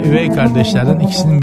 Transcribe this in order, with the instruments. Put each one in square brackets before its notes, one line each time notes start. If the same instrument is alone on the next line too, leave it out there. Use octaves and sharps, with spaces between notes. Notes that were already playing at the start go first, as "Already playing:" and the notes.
Already playing: [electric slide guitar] A2 E3 G#3 C4 E4
[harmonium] A#3
A3
A#3
A3
G3
F#3
G3
F#3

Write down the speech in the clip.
üvey kardeşlerden ikisinin